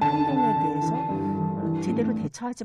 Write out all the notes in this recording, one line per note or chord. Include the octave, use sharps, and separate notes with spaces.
D3 A5
D3
D3
E3
G2
E3
E3
A2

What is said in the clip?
환경에 대해서 어, 제대로 대처하지